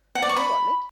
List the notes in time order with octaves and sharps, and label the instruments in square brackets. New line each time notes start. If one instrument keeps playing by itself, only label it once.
[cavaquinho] F#5
D5
C#6
B5